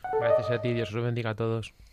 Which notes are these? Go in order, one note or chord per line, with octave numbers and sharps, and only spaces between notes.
F#5
A4
D5
D#5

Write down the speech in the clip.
Gracias a ti, Dios os bendiga a todos.